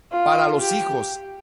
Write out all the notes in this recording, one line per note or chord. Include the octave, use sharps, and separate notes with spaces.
F4
G4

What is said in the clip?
para los hijos,